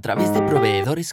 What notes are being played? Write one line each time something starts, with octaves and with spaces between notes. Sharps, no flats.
G#2
G4
G4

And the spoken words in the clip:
través de proveedores